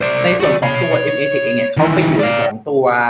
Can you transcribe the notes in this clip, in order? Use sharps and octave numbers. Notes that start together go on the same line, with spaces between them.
C5 D5
F#4 D5
C#5 B5
D#3 E3
D5 F5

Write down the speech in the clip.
ในส่วนของตัว MA Tech เองเนี่ยเขาไปอยู่ในส่วนของตัว